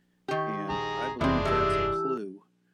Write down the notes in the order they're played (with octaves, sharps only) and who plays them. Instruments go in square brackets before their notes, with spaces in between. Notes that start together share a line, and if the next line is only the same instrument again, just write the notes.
[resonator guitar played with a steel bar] D#3 G4
[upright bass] D#1 A#1 [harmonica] G#4 A#5
[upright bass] F1 G2 [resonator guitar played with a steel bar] E3 C4 [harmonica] G#3 D4
[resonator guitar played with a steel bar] E3 A5 [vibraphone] G4 E6